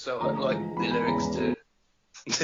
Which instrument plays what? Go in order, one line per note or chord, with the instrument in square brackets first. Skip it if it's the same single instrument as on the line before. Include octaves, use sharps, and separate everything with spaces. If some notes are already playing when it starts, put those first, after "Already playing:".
[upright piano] F2 D3 F3 A3 A#5
G#2 E3 G#3
G#2 E3 G#3 B3 B5
B5
E2 C#3 E3 A#5
B2 G#3 C4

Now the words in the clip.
So I'd like the lyrics to